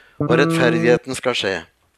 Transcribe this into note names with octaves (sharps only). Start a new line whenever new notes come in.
D3
E3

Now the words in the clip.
og rettferdigheten skal skje.